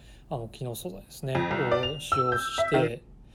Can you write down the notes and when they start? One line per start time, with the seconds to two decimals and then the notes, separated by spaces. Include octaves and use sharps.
1.35 F2
1.51 C2
1.71 D5
1.83 F7
2.12 E6
2.32 G6
2.58 E5
2.74 D#3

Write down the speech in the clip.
あの機能素材ですねを使用して